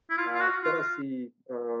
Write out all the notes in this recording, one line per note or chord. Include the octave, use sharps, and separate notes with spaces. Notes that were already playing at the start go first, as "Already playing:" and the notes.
E4
F4
F4
F#4
F4